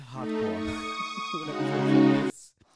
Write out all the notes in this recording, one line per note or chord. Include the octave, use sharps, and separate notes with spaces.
A3 D#4
C#6 D#6
C#3 G#3 D#4 F#4